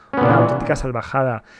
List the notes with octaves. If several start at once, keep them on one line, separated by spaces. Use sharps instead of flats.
A#2 E3 B3 C#4 D4